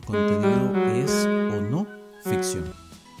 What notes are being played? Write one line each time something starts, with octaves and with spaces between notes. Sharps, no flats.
G#3
G3
F#3
G#3
F#3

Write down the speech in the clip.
contenido es o no ficción.